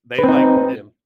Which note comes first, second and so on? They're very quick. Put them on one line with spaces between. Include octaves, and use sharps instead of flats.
B4 C4 D#4